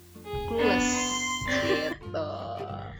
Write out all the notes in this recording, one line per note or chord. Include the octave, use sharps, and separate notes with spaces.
G#4
B3 D4
C6
C4 D5